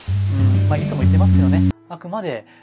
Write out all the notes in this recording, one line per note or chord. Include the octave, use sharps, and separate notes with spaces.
G2
G2
G3
D3
G3
F#2
F#2